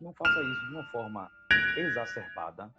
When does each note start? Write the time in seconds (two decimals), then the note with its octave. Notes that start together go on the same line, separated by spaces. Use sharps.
0.25 F6 E7 F7
1.51 F#6 G#6 A#6 D7 F7